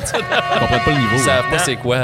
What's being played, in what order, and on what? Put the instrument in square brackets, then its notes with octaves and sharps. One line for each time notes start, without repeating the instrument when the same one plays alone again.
[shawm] F#4 [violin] D#5 F5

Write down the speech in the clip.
Ils comprennent pas le niveau. Ils savent pas c'est quoi.